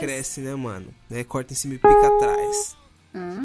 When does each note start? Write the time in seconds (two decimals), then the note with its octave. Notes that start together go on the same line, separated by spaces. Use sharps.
1.84 G#4